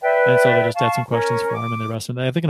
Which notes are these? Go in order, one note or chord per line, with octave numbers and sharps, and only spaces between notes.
B4 D5 E5 G5
F5 A5 C#6
C#4 A#4
D6